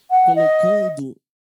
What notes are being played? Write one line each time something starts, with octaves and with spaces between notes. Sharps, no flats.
F#5
D#5